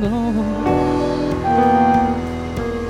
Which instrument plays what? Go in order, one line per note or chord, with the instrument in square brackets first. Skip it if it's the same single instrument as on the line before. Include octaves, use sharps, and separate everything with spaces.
[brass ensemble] D4
[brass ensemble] A#3 [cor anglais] G5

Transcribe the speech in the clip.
gold.